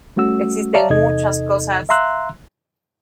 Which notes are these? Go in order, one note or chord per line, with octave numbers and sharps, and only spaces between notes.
G3 A3 C#4 F#4 E6
C#5 D5 E5 F5 A5 A#5
E2 C3 D#4 A4 D#5 G#6
E5 F5 A#5 C6 E6 F#6